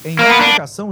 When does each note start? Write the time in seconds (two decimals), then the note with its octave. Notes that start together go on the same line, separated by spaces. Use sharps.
0.19 A#3
0.30 B3
0.41 D4